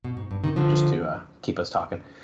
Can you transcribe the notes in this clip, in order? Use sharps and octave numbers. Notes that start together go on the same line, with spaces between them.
B2
G#2
G2
C3 D#3
D3 F3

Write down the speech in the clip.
just to uh, keep us talking.